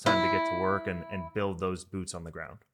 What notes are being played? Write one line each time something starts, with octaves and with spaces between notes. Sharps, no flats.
E4